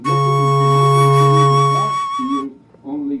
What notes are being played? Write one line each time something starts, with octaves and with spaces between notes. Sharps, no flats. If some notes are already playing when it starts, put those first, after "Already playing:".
C#3 C#6